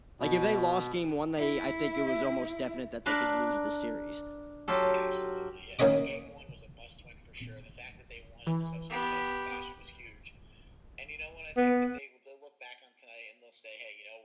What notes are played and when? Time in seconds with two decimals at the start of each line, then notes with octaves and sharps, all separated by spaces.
0.20 B2
1.38 E4
3.06 D4 A#4 B4 F5 A5
4.68 F#3 F4 G4 A4
5.79 D#3 A#3 C#4 C#5 D#5 D6
8.47 E3
8.90 B3 G4
11.57 B3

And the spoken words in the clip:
Like, if they lost game one, they I think it was almost definite that they could lose the series. Absolutely, yeah. No, game one was a must win for sure. The fact that they won in such a decisive fashion was huge. And you know what? I think that they they'll look back on tonight and they'll say, hey, you know,